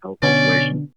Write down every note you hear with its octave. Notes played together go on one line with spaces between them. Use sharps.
B2 D3 C#4 D5